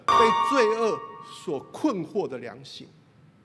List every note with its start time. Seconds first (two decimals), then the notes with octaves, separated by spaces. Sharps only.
0.08 A#5 C#6 D6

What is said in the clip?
被罪恶所困惑的良心。